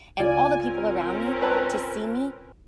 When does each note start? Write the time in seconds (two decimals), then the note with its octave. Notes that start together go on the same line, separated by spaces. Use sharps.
0.20 C#2 F4 D5 G#5
0.63 C4 C#4 A#4
1.42 B4 A5